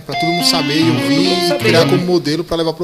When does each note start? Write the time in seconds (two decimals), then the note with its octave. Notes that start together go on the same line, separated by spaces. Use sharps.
0.14 F5
0.40 C4
0.59 D4
0.82 B2
0.97 C#4
1.25 F4
1.61 A#2
1.78 C#3